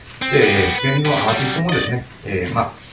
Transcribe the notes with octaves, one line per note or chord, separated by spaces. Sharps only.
C4
B3 G4
B4
G4 B4
F#3 G3
D5 D#5